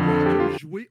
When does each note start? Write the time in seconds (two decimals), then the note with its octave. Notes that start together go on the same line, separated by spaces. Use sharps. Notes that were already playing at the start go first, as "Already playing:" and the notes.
Already playing: F2 D3 F3
0.08 A4
0.26 G4
0.40 F4